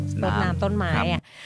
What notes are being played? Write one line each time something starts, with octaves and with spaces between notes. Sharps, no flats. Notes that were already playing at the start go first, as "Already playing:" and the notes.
Already playing: G2 D3 G3 D4
F2 C3 D#3
F2 D#3 A#3